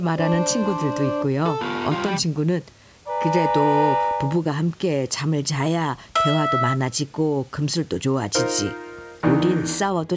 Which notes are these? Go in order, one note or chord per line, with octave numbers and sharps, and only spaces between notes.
D4 C5 D5
A4
B3 F4
G3 F4
G3
B4 D5 G#5 A#5
E5
D#4 F4 A#4 C5
E2 D#3 E3 D4 D#4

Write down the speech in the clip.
말하는 친구들도 있고요. 어떤 친구는 그래도 부부가 함께 잠을 자야 대화도 많아지고 금술도 좋아지지. 우린 싸워도